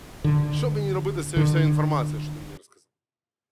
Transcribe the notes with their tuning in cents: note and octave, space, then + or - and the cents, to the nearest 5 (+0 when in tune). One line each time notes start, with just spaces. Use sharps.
D3 +5
D3 +35